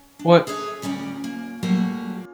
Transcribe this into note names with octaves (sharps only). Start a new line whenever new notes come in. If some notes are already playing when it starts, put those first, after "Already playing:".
D4
G#4 A4 B4 C#5 E5
D2 G3 C#4 D5 A#5
A#3
F#3 G3 A3 A#3 F#4 F#5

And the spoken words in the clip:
Ouais.